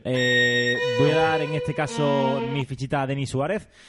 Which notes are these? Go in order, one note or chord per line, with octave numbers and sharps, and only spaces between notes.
A#6
B4
A#3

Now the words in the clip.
Eh, voy a dar en este caso mi fichita a Denis Suárez.